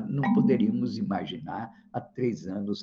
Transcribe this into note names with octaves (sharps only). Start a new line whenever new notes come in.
G3 G#3 A#3 B3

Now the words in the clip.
não poderíamos imaginar há três anos